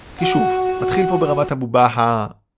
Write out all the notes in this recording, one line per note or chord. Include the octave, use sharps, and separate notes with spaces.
F#4
F#4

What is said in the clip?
כי שוב מתחיל פה ברמת הבובה